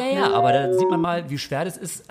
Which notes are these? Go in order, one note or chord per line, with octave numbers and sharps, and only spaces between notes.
G4
F5
C#5
F#4
A#5
E4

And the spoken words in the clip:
Ja, ja, ne? aber da sieht man mal, wie schwer das ist.